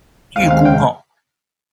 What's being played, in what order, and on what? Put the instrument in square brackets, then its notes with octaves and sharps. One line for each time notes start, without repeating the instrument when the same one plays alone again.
[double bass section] D#2 D#3 G#3 C4 [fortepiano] F5
[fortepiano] F5
G5